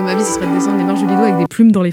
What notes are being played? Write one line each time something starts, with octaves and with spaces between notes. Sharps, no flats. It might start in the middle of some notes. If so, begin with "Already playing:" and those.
Already playing: G3 D4 G4 B4
A4
E4
G3 B3 C#4 D4 G4
F#4 B4 D5 F#5